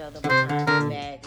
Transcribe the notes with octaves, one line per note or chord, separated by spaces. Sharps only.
D3
C3 C5
D3
D3 A#4